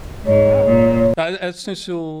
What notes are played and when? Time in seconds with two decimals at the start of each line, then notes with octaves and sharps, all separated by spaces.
0.25 G#2 C#5
0.65 A#2